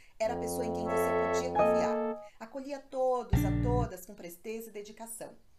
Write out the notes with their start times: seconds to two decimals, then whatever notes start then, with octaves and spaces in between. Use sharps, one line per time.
0.22 F2
0.87 A4 C#5 E5
1.55 A#3 A4 D#5 G#5
3.33 A#1 C#3 E3 D4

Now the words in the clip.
era a pessoa em quem você podia confiar. Acolhia todos, a todas com presteza e dedicação.